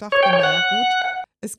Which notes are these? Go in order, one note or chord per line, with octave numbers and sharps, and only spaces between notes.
C#5
G5
C#5
F#5